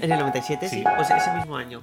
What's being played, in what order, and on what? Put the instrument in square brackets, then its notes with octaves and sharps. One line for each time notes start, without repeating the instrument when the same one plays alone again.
[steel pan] F#5 G#5
F#5 G#5
F#5 G#5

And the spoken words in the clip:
En el 97, sí. Sí. Pues ese mismo año.